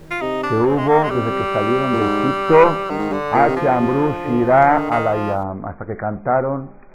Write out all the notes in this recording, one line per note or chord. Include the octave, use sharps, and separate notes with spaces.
F4
C3 D#4
D4
C4
G#3
A#3
G#3
C3 G3
A#2
G#2
G2 D#3
G#2
G2
D3
A#2 D#3
C3
A#2 F3
C3
D3
D3 D#3
D#3
F3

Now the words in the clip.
que hubo desde que salieron de Egipto H. Shira Alayam, hasta que cantaron